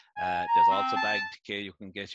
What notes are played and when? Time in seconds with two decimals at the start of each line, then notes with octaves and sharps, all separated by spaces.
0.17 G#5
0.48 A#5
0.71 C4
0.96 A5